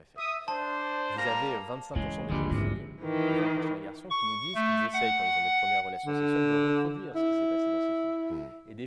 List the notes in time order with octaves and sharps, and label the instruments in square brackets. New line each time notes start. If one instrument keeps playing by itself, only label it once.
[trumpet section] E5 D#6
[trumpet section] D4 C5 [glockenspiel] A5
[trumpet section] G3 A#3 A#5
[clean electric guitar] C#3 G#3 [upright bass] E3 E4
[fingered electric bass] D#1 A#1 [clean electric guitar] G2 G3 G#3 [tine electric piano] D3
[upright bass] G#1 [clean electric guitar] E2 C3
[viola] D#3 E3
[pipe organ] C#6
A3
F#5
[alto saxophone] D3
E4